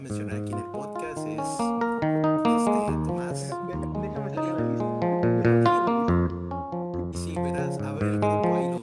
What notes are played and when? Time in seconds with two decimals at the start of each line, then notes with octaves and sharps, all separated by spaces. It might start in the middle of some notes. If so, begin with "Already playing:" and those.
0.10 G#2
0.32 G#2
0.53 F4
0.74 G#3
0.96 F4
1.17 D#3
1.38 C#4
1.59 A#3
1.81 A#4
2.02 D#3
2.24 D#4
2.45 A#3
2.67 G#3
2.88 D#2
3.09 F3
3.30 C#3
3.52 F4
3.73 D#2
3.95 G#3
4.16 C#3
4.37 D#4
4.58 A#2
4.80 G#3
5.02 F3
5.23 A#2
5.45 A#2
5.66 F4
5.87 A#3
6.08 F2
6.30 F2
6.51 C#4
6.72 F3
6.94 F2
7.15 F2
7.36 F3
7.58 C#3
7.79 G#2
8.01 G#2
8.22 G#3
8.44 F3